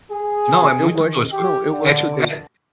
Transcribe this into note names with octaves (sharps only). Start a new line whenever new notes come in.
G#4
D#3
G4
D3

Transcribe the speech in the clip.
não, é muito gosto, tosco. Não, eu É, gosto tipo, dele. é,